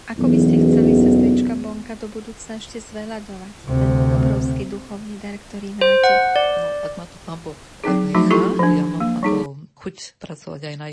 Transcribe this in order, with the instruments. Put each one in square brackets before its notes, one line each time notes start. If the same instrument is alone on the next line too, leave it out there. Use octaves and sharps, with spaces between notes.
[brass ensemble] F#1 B1 E2
[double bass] D2 C3
[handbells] C5
F#5
D5
[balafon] F#3 C4 D#4 G#4
F3 F#3 A3 D#4 F#4
E4 F4 G4 A4 C#6
F3 D4
A#3
G3 D#4 G#4